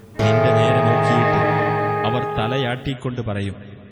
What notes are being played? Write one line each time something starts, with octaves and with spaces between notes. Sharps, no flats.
A2 D#3 A3 F4 G#4